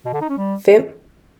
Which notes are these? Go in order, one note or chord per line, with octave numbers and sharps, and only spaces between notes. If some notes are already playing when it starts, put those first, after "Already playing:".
B2
D3
D#4
C#4
G3